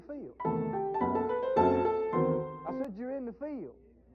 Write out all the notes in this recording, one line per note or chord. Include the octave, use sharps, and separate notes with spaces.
B5
E2 C3 D#3 A3 A4 A5
G4 G5
A5
F#1 F#2 F#3 B3 B4 B5
A4 A5
B4
C5
F#1 F#2 F#3 C4 A4 A5
A4 A5
E2 D#3 F#3 C4 C5 C6
C4